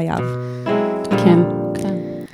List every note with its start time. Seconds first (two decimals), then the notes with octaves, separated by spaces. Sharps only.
0.18 B2
0.66 F#3 G#3 C4 E4
1.11 A#2 D3 F3 G3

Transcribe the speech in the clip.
יהב. תודה. כן. כן.